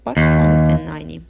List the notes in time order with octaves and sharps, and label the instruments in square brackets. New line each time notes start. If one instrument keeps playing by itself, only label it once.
[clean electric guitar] D#2